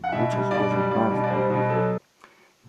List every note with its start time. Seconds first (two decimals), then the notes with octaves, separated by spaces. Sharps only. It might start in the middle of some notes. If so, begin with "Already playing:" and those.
0.04 F#5
0.12 B2 E5
0.32 G3
0.51 B2 D5
0.71 G3
0.91 G3 D5
1.10 B2
1.24 D5
1.30 G3 C5
1.50 B2
1.69 F#3 A4